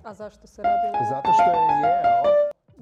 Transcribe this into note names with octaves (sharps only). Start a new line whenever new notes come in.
F5
G#5
A5
F5
A5
G#5
F5
F5
D5